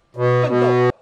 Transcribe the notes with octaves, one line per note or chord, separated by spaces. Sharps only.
B2
B2